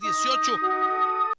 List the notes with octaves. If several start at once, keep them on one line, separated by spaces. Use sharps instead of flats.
D#4 D#6
D#4
F#4
A4